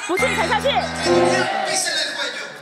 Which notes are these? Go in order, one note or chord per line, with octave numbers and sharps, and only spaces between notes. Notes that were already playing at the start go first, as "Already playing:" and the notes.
E2 C7
B2 F3 C4 F4